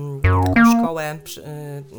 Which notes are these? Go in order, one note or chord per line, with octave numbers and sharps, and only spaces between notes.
F#2
A#3